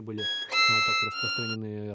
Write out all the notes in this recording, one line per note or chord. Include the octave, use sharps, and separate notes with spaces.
G#6
E6 C7
F6